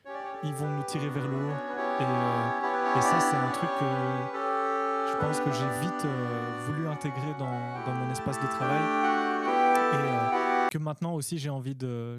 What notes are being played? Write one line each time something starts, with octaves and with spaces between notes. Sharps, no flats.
C#4 G4 C#5
D5
C#4 C#5
A4
B4
B3 D4 F#4
B4
E5
D5
C#4 C#5
B4
B3 C#4 E4 G4 C#5
B3 E4 G4 C#5
B4
C#4 C#5
D4 D5
B4
C#4 G4 C#5
B4
C#4 G4 A4
B3 D4 G4 B4
E5
D4 D5
B3 F#4
C#4 F#4 F#5
F#5
E5
F#4 F#5
A3 E4 G4 G5
A5
A4 A5
A3 D4 G4 G5
F#4 F#5
F#5
B3 E4 G4 G5
A4 A5
G4 G5
E5
B3 E4 F#4 G4 F#5